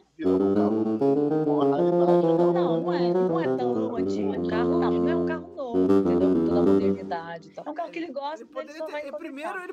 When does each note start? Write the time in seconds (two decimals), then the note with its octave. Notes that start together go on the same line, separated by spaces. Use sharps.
0.24 F#2
0.40 G2
0.55 G#2
0.70 A2
0.85 A2
1.01 C#3
1.16 D3
1.30 D#3
1.46 D3
1.61 C#3
1.77 F3
1.92 F3
2.07 F3
2.23 E3
2.38 F3
2.53 F3
2.68 E3
2.84 F3
2.99 F3
3.14 F#3
3.29 E3
3.44 C3
3.60 B2
3.75 A2
3.97 F#2
4.05 G2
4.16 G#2
4.21 G2
4.36 F2
4.51 F2
5.74 F#2
5.88 G2
6.05 F2
6.20 F#2
6.35 E2
6.50 F2
6.66 G2
6.81 G2